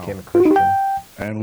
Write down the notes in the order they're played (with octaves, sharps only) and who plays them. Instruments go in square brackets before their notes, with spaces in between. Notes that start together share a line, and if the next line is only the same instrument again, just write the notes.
[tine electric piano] F4
F#4
D#4
G4
G5